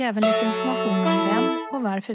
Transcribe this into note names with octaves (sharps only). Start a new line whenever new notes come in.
F#3 A4 E5
E4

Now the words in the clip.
även lite information om vem och varför